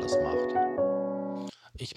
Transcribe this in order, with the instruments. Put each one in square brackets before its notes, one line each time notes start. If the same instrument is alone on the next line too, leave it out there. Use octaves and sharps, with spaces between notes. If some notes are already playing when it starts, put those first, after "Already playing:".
Already playing: [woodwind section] C#3 E3 B3 D4 F#4
[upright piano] C#5
B4
F#5
[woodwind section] B2 G3 C#4 [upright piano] C#5